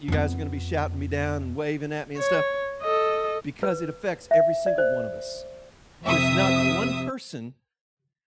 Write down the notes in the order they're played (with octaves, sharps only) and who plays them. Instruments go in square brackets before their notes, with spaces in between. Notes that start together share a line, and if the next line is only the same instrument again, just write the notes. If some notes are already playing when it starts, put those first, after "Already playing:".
[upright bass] F2 B3
[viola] C#5
A4 D#5
[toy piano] B4
E5
D5
C5
[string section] F2 C3 E5 D#6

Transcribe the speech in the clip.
You guys are going to be shouting me down and waving at me and stuff because it affects every single one of us. There's not one person